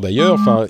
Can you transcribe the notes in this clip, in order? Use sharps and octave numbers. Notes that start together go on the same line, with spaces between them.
G#3 D6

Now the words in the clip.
d'ailleurs, enfin,